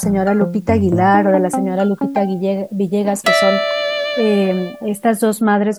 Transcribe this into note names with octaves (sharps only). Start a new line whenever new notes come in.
A#1
F6
F3
F#2
A2
D#4
D4
C4
F6
C#4
G5
D5 E5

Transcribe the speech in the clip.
señora Lupita Aguilar o de la señora Lupita Villegas, que son eh, estas dos madres